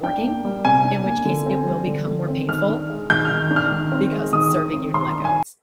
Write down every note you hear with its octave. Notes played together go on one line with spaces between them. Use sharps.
D4 G5
A#3
G3
C3 G#5
D4
A#3
D3
C4
G3
D3
D3
C4
D#3 F6
D4
G#3
D#3 G6
F6
D#3
D4
F6
D#3
C4
G#3
D#3 D#6
D#3
C4
D#3 C6
D4
G#5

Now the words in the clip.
working, in which case it will become more painful because it's serving you to let go. It's